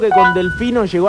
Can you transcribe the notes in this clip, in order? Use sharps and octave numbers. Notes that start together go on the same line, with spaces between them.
F#5
B5
F#6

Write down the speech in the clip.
que con Delfino llegó